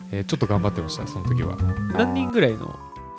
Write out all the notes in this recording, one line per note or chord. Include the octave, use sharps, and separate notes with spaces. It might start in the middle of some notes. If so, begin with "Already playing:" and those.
Already playing: F#3
F3
F3
D#3
D3
B2
F#2
F#2
G#2
F2
F#2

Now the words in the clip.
えーちょっと頑張ってましたその時は。何人ぐらいの？